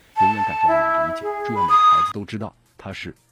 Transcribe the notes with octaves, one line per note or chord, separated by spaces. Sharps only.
A5
E4
G#4
B5
D#6